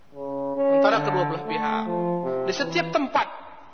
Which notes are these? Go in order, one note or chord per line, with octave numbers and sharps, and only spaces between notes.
C#3
C#4
D3
A3
F3
C3
E3